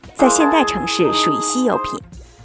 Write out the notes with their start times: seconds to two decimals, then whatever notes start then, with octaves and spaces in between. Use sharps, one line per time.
0.19 G#3 A#3 E4 C5
0.40 G#4 A5
1.05 D#4
1.72 C5